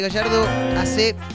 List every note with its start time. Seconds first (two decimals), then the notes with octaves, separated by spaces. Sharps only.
0.22 F4 G#4
0.43 A#2 B3 C4